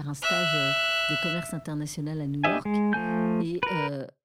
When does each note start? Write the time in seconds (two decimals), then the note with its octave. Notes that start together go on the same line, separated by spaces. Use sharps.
0.22 E5 F#6
2.44 D4 G4 D#5 E5 G#5
2.65 G#3
2.93 F3 A3 G#5 G6
3.63 A#4 B4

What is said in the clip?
un stage euh, de commerce international à New York. Et euh,